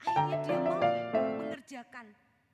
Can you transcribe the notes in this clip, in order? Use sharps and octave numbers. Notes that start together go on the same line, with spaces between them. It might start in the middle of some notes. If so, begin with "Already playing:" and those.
A5
D3 G5 A#5
E5
F3 C4 D5
E5
A#2 D5 F5
A3 C4 E5